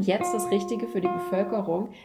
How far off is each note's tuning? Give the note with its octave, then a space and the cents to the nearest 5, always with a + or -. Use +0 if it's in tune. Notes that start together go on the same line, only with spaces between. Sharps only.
F4 +30
F4 +25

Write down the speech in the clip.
jetzt das Richtige für die Bevölkerung,